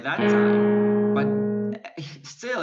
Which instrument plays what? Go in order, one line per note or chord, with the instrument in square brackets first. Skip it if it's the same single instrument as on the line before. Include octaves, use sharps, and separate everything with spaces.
[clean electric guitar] A#2 G#3